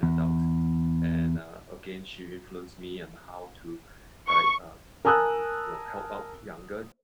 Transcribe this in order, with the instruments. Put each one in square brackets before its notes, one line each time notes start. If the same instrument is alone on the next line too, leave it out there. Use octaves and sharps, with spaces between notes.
[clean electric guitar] E2
[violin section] C#6
[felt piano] A#4 G#5 A5 D#6 E6 F#6